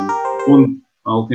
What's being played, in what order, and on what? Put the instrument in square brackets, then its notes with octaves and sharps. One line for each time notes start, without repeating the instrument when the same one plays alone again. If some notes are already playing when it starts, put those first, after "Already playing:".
Already playing: [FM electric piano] G4
A#4
C5
C5